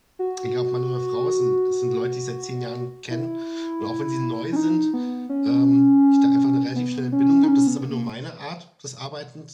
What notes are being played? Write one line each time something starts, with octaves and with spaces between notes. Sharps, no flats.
F#4
E4
C#4
D#4
B3
C#4
B3
C#4
D#4
C#4
B3
A#3